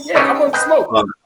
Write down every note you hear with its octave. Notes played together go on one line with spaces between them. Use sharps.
C#4 D#4 G4 A4 B4 C5
B4 C5 D#5 G5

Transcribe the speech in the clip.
Yeah, I'm on smoke.